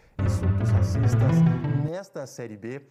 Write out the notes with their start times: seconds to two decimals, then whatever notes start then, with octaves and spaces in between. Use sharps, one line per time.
0.19 G2
0.26 F2
0.43 G2
0.60 A2
0.69 G2
0.77 F2
0.95 A2
1.03 B2
1.12 A2
1.21 C3
1.29 E3
1.46 B2
1.64 D3